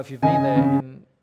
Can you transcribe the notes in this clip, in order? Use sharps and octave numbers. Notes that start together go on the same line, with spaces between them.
C#3 D#5 G#5
C#3